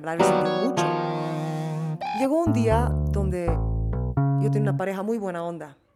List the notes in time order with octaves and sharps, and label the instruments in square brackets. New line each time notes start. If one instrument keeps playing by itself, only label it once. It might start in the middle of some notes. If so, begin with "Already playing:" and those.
[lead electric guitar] D#3 A#3 [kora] F#3 G3 B3
[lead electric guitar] C#5
[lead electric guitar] D#3 [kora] F3 C#5
[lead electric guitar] G5 G#5
[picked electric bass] A2
D2
A1
B1
C#3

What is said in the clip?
me la he resentido mucho. Llegó un día donde yo tenía una pareja muy buena onda.